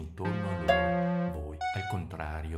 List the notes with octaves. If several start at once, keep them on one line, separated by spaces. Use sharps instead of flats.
F3
C#5 F5
F#5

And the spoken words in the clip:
intorno a loro, voi al contrario